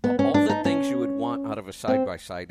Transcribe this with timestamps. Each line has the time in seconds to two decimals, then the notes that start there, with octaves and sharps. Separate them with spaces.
0.04 B3
0.19 C#4
0.34 D4
0.50 D#4
0.65 C#4
1.88 C4